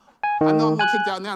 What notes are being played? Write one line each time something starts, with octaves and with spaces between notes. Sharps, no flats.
G#5
D#3
G#5 F#6